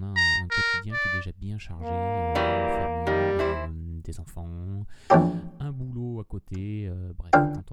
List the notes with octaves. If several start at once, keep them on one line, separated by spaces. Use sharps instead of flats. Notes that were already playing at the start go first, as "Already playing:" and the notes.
A#5
A#4
D5
A#3
E3 F#3 G3
D#3 G3
E3 E4 C5
A#1 E2 A2 G4
C#2 D3 F5 G5